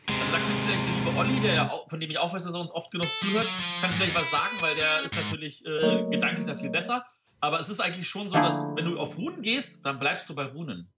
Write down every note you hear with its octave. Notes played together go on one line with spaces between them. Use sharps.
C3 G#3
A4
F3
F#3
F3
G#2
F2
E4
B4
B4
C#4
G#2
F#3 A3 A#3 A#4 C#5 D#5
D3 F3 A3 A#3 E4 G#4